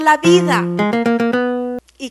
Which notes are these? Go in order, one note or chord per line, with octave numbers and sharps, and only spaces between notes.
F3
G#3
A#3
A#3
A#3
B3